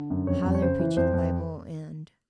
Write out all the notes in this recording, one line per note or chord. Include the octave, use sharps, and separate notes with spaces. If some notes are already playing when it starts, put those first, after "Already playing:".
Already playing: D3
F#2
F2 C#5
F2
C#5
C#3 C5
E3
F2 C5
F2